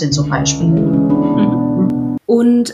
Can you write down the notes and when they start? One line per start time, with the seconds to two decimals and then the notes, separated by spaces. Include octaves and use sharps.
0.11 C#2 D3
0.36 C#2
0.60 E3 A3
0.77 G#3
0.85 C#3
0.93 C#4
1.09 B3 D4
1.34 B2
1.58 D4
1.83 B2